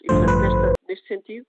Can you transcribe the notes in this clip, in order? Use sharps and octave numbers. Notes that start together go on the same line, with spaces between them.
A1 G2 D3 F3 A3 C5
B4